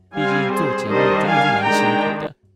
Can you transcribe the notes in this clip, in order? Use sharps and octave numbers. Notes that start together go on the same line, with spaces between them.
G3 C4 F5 G#5
G#4 C5
D#3 G3 D4 C5 D#5
F5 G#5
D#3 G#3 D4 G5 A#5